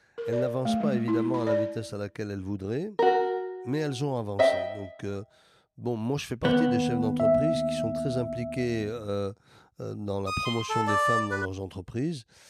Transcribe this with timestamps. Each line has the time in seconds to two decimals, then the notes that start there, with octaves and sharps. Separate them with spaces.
0.18 A#4
0.33 D5
0.65 A3
0.80 G#3
1.08 E4
1.34 B5
1.47 D5
2.99 F#4 A#4
4.39 D#5 E5 G5
6.44 D#2 B3
7.20 E5
10.27 D#6
10.45 C6
10.69 A4
10.87 D5
11.31 B4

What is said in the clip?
Elles n'avancent pas évidemment à la vitesse à laquelle elles voudraient, mais elles ont avancé. Donc, Bon, moi, je fais partie des chefs d'entreprise qui sont très impliqués euh, euh, dans la promotion des femmes dans leurs entreprises.